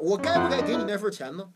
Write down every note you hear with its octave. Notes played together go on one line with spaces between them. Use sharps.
G2 C#4
F2 F3 F#5 C6
D4 D#5
E4 B4